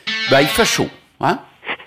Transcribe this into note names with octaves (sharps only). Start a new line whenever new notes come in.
A3
G3
A3
A#3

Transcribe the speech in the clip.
ben, il fait chaud, hein?